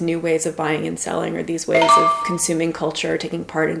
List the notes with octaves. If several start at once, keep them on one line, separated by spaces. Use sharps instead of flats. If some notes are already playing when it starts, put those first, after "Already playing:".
E5
A#5
D6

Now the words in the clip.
new ways of buying and selling or these ways of consuming culture taking part in